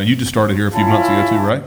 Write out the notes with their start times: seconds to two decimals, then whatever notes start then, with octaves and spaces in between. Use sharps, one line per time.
0.73 C#4 E4 F4 A5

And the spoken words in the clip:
And you just started here a few months ago too, right?